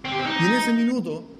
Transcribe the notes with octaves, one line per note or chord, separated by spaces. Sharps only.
C4
G4
C4
D#4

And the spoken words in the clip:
Y en ese minuto